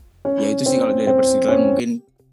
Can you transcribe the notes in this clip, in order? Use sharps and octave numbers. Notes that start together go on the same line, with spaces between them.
C#4
C4
C4
C#4